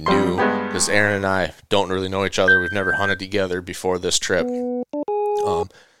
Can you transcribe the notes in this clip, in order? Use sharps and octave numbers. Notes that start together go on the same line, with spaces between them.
F2 G3 C6
G2 G#3 B3 G4
G6
B3
D4
G#4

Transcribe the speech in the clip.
new because Aaron and I don't really know each other. We've never hunted together before this trip. Um,